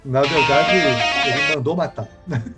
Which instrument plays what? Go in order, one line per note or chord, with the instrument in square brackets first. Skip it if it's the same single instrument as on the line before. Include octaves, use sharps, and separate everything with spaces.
[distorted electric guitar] C#3
[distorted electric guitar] D#3 [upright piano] A#5
[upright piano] F5
[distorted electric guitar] A#3 [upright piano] D#5
[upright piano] D#5
[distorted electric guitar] D#4 [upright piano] F5
[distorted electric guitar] C#4 [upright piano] F5
[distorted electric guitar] A#3
[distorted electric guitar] C#4 [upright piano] C#5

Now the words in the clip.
Na verdade, ele mandou matar.